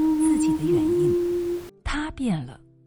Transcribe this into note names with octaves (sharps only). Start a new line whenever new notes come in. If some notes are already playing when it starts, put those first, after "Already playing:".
Already playing: D#4
D#4
F4
D#4
F4